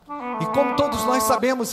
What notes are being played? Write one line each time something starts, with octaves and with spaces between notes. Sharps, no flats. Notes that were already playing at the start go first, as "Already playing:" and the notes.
D4
B3
A3
B3
D4
A3